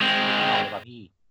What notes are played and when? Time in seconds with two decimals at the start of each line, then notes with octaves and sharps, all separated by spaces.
0.01 G#3 C4